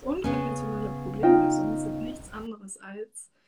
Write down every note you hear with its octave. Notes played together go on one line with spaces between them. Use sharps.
C#3 B3 C#4
D#4 F4 G5